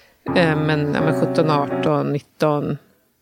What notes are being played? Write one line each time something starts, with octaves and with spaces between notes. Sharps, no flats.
F2 C#3 F3
C3 F#3 C#4
C3 F#3 C#4